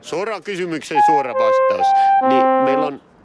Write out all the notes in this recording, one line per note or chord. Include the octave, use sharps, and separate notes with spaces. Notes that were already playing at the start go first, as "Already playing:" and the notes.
G#5
C5
G5
C4